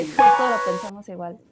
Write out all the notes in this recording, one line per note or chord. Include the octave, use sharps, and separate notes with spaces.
B4 G#5 C#6 D6
C#5 A#5 C#6